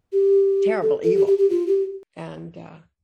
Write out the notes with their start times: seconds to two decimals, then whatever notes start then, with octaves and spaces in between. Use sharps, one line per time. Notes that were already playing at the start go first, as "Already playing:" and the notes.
0.12 G4
0.82 A4
1.04 A4
1.16 G4
1.27 G4
1.38 G4
1.50 F4
1.67 G4